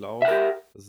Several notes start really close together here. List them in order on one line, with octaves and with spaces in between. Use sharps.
E5 F#5 A#4 G4